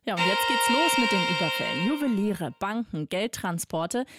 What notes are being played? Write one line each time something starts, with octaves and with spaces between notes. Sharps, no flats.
A#4 C5